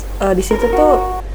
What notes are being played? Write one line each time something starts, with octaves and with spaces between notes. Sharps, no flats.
A#4
A#4
F#4